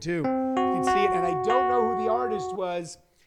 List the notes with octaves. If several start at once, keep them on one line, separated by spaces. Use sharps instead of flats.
C4
F#4
F#4
F#4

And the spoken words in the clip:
too. If you can see it, and I don't know who the artist was.